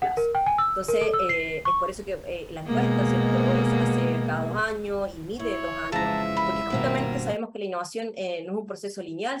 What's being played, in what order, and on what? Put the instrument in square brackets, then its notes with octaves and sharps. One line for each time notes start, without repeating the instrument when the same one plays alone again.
[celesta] F#5
A#4
G5
G#5
E6
A#4
A4
E6
C7
C#6
[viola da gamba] B2 G#3 A#3
[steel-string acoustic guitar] E4 [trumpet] C#5
[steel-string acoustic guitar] F2 C#3 E3 [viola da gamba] G#3 [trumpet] E5 [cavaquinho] A5 A#5
[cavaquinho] B5
[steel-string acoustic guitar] G2 B2 C4 [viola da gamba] D#3 A#3